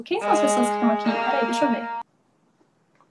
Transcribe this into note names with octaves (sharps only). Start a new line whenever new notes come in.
G#3
A#3